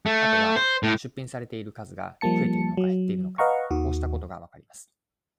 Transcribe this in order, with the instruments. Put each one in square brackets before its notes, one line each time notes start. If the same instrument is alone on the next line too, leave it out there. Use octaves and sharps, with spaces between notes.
[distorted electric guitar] A3
C5
A2
[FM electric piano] F3 G3 A#3 A5 C#7
F#3
B4 D#5 F5 F#5 A#5 C#6
D#2 D#3 F#4